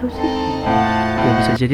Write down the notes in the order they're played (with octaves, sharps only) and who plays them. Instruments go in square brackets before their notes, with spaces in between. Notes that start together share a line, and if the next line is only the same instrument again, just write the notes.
[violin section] C4 D#4 A4 D#5 A5
[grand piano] A2 [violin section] F4 C5 F#5 A5
[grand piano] A2 [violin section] F#4 C5 D#5 F#5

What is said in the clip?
tahu sih. Ya bisa jadi